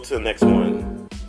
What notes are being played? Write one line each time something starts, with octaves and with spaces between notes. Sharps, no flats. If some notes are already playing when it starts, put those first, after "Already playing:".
G2 G3 A#3 F4 G#4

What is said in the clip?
to the next one.